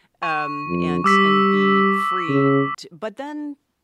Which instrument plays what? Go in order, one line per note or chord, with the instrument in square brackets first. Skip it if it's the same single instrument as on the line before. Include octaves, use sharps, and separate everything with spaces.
[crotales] C#6
[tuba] F2
[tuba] G3 [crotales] D6 E6 B6
[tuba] C#3